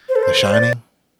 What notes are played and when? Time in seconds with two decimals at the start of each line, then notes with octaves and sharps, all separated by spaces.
0.09 C5
0.16 A4
0.23 C5
0.40 C5
0.52 D5